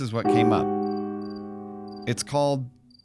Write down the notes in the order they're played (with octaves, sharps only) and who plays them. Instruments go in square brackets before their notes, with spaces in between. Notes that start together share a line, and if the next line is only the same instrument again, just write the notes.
[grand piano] G#2 F#4 G4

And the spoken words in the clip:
is what came up. It's called